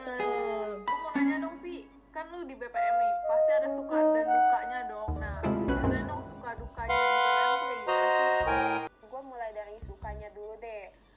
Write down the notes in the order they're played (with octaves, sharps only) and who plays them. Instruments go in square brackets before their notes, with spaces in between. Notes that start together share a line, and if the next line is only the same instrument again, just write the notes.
[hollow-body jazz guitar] G#4
B5
C#4
[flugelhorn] F5
D#5
C#4
D#4
F#5
[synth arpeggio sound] D#2
C3 G#3 A3 E4 F4 A4
B1 C#4 F#4 B4 F#6
F#2 A#2 D#3 G#3 C4 C5
[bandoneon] B4 F5 F#5 C6
F#4 C5 D#5 A#5
A2 A#4 G5 G#5